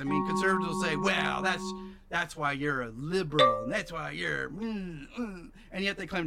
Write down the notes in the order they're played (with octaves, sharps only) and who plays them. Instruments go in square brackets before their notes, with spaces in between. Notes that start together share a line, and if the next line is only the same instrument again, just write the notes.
[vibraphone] G3 F#4 A#5 C#6
[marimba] C5 D5 D6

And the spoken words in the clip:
I mean, conservatives will say, "Well, that's that's why you're a liberal, and that's why you're," mm, mm," and yet they claim